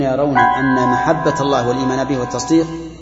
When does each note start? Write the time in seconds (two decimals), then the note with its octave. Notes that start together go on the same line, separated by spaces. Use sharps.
0.35 F#5 G5 B5 C6 G6 G#6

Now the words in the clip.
يرون أن محبة الله والإيمان به والتصديق